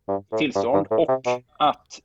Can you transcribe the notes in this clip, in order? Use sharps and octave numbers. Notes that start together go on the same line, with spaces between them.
G2
A2
G2
G2
A2
C3
B2